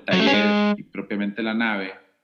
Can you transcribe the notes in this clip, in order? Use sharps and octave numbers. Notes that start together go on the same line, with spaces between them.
F#3
A3
C#4
G#3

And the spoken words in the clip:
taller y propiamente la nave,